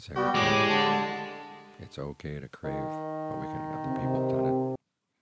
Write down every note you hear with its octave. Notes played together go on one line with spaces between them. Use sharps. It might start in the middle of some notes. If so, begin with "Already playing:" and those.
G3 B3 F#4 G4
A2 G#3 G#4 D6
D3 A5
D#3
C3